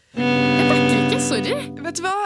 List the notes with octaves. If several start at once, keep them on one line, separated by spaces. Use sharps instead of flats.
G2 C#3 B3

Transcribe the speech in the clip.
Jeg backer ikke. Sorry. Vet du hva?